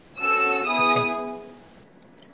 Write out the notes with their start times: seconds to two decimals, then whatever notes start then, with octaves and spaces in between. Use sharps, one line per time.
0.21 C#4 F#4 A4 E6
0.65 B3 E4 G#4 D#6